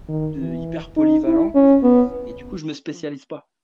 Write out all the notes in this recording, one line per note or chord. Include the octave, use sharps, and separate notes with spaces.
D#3
E3
D#4
E4
C#4
B3